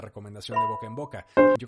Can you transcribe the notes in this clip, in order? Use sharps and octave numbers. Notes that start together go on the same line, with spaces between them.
B4 E5 B5
D4 G4 B4 C5